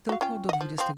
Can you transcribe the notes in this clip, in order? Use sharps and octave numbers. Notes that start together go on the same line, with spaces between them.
F#4 F5
C#4 F4 G5
D#5 F#5
F3
F3 C4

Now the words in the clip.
tylko do 20